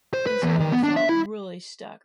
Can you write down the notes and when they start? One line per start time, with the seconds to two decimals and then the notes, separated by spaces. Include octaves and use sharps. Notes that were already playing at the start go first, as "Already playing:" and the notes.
0.14 C5
0.26 B4
0.42 E2
0.60 D#3
0.72 B3
0.83 D4
0.97 E5
1.09 E4